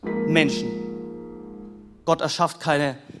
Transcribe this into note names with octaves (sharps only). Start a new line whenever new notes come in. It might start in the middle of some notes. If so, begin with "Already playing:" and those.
G#2 F3 A#3 B6